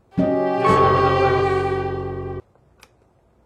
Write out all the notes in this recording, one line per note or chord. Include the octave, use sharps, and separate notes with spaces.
F#3 C#4 G4 D#5
F#1 A4 C#6